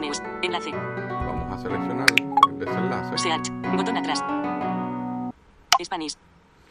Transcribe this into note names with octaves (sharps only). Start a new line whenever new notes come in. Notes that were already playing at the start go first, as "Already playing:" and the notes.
Already playing: A2 G3 F#4
B4
A4
A4
B2 G3 B4
G4
F#4
B4
C#3 F#3 A4
B2 F#3 B4
C#5
C#3 F#3 B4
B4
C#4
D4
B3
B2 F#3 B3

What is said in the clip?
News. Enlace. Vamos a seleccionar el desenlace. Search. Botón atrás. Spanish.